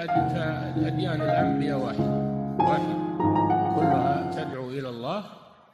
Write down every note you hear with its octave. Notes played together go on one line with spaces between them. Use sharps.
F5
F1 D#2 D#3 F#5
F1 D#2 D#3
D#5
F5
C#2 C#3 G#3 F#5
C#2 C#3 G#3
G#1 G#2 F3 G#5
G#1 G#2 F3 A#5
A#5
F#5
F#5
F#2 F3 C4 F5
F#5
F5